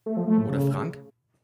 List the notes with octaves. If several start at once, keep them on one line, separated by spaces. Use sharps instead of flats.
A3
F3
A3
A2
C#3